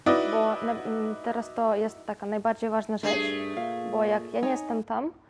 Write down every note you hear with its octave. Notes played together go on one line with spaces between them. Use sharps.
D#4 E4 F#4 B4 D5 D#5
G2 A3 G#4
A#2 F5
D#4 C#5 G#5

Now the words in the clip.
bo teraz to jest taka najbardziej ważna rzecz, bo jak ja nie jestem tam,